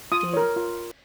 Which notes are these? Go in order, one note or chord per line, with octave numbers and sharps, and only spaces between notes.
F4 D#6
A#4 C#5
F4